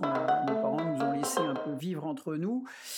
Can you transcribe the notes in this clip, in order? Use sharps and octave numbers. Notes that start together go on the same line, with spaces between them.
E4
D#3
F#5
A3
E4
A#3
C4
C5
D#3